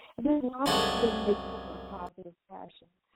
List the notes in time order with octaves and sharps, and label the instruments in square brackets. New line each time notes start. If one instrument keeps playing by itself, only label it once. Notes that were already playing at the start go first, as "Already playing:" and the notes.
[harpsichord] C2 F#2 C#3 G#3 F#4 A4